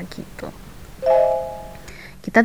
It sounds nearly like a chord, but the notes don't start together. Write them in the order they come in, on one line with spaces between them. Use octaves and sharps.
C5 E5 G#5 D#5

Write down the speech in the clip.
gitu. Kita